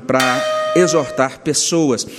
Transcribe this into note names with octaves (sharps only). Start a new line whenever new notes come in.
D#5